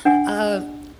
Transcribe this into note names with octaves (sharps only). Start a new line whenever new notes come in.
D4 F#5 G#5